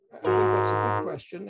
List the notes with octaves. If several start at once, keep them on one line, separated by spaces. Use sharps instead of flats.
G#2 F#4 A#4